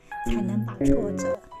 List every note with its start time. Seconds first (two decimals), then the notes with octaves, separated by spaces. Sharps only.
0.12 G#5
0.26 A#2
0.81 C#3
0.94 F#2
1.19 C5